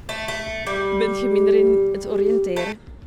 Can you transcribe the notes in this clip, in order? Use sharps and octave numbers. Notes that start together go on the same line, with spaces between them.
A3
A3
G3
A3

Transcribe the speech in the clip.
bent je minder in het oriënteren.